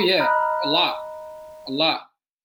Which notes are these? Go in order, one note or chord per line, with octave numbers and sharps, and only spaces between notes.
D#5 A#5 B5 F6 F#6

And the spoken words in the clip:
yeah, a lot a lot.